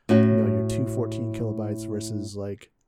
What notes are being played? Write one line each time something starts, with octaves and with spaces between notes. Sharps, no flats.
A2 C#4 F#4